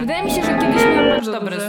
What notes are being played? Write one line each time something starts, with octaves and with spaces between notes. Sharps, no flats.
G#5
E1
E2 A3
D1 G#4 A5
F#1 A#4
C5 D5